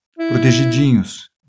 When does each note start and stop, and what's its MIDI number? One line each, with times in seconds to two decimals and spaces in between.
0.19 0.81 64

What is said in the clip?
protegidinhos,